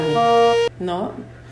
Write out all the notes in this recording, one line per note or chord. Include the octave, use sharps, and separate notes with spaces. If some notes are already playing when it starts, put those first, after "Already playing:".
Already playing: A#4
A#3